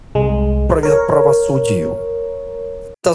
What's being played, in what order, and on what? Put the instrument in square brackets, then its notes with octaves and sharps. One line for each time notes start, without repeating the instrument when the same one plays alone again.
[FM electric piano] C2 G#3
A#4 C#5